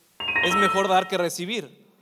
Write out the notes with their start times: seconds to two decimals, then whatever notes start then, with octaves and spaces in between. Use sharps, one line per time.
0.20 F7
0.28 D#7
0.36 A#6
0.43 G7
0.51 E6